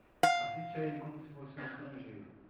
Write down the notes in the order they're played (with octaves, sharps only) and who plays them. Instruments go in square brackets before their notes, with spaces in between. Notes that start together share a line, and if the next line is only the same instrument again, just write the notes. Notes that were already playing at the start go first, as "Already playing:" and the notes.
[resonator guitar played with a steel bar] F5